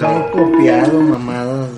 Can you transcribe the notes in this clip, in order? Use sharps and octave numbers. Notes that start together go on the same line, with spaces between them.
G#5
A#4
E4
E4
C#5
D#4
D#4